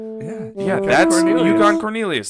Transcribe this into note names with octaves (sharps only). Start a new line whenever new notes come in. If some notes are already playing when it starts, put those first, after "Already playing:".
Already playing: A3
G3
E4
E4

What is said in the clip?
Yeah. Yeah, Yukon that's Cornelius. Yukon Cornelius.